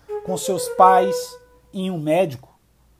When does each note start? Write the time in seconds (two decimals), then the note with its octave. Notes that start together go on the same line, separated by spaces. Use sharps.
0.09 G#4
0.27 A4
0.43 C5
0.55 B4
0.65 A#4
0.76 B4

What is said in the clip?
com seus pais em um médico